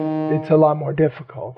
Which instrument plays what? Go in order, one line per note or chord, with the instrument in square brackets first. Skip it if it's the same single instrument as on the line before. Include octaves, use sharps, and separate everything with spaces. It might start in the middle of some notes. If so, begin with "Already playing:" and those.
Already playing: [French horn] D#3